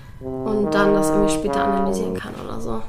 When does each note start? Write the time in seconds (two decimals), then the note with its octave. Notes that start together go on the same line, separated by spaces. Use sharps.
0.22 C3
0.63 D#3
1.47 C#3
1.87 F#2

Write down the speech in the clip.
Und dann das irgendwie später analysieren kann oder so.